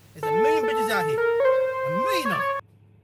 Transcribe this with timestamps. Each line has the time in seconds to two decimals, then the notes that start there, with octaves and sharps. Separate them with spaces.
0.23 A4
0.63 A4
0.90 A4
1.18 A#4
1.40 C#5
1.45 C5
2.25 C#5
2.32 D5
2.40 C#5